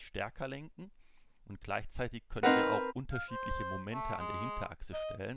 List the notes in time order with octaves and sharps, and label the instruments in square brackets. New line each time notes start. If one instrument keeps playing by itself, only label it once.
[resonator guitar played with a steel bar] C4 A#4 B4 [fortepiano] D#4 F#5
[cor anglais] F5
C5
A3
G#3
D#5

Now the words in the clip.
stärker lenken. Und gleichzeitig können wir auch unterschiedliche Momente an der Hinterachse stellen.